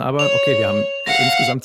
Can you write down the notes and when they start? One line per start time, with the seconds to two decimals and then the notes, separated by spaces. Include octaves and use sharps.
0.19 C#5 F7
1.06 F5 F#5 A#6 C#7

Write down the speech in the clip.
aber, okay, wir haben insgesamt